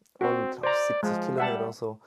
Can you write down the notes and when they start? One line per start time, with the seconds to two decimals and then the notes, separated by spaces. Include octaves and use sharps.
0.21 C4 F#4
0.63 C5 D5 A#5
1.03 F3 G#3
1.38 G3 E5 F#5 A5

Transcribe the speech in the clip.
und glaube 70 Kilometer so.